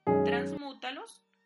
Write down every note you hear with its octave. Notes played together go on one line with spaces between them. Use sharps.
F#2 D#3 G#3 C#4 G#4